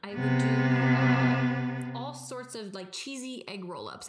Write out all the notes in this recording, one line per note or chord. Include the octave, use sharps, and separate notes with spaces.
C3 B3